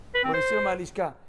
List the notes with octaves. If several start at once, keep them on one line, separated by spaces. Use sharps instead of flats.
B4
C4
C5